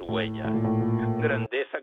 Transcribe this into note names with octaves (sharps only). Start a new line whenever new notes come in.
A2
A2
A#2
A2
A#2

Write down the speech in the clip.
huellas. Grandeza